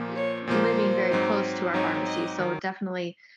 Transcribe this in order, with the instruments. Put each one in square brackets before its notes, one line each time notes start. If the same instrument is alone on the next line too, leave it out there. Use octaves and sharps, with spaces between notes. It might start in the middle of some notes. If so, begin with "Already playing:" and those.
Already playing: [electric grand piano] A#2 F3 A#3
[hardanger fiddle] C#5
[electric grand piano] A#2 F3 A#3 [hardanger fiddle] C5
[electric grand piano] G#2 F#3 C4 D#4
[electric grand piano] G#2 F#3 C4 D#4 [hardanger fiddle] C#5
[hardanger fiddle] D#5
[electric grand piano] D#3 F#3